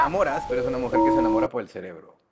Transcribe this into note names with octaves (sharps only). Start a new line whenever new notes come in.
G#5 A5
B4
E4 C#5 A#5